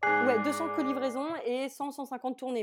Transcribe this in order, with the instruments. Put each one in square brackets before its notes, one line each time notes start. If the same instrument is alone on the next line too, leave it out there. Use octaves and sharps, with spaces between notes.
[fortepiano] G#2 G#4 [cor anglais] D5 [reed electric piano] G#5 F#6 [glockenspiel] C7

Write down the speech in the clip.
Ouais, 200 colivraisons et 100-150 tournées.